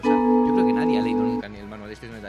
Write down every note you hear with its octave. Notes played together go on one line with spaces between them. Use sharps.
B3 D4 A4 B4 G#5 A#5